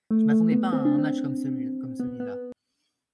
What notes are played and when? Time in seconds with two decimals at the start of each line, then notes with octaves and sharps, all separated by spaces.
0.11 A3
0.31 A3
0.52 B3
0.73 C4
0.85 D4
0.98 C4
2.00 B3
2.20 B3